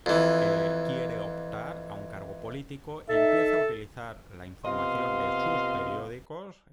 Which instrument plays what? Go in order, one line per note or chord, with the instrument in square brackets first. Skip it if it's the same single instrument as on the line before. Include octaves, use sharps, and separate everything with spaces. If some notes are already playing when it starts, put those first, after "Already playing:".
[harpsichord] F2 E3
[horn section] D#4 E5 [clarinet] A4
[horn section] C3 B3 F4 D#5 F5 C6